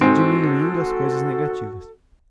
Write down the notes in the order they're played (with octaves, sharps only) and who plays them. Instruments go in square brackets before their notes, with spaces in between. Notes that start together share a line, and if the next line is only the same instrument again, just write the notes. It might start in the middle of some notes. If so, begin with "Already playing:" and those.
[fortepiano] G#2 C4 [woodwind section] F#4 A4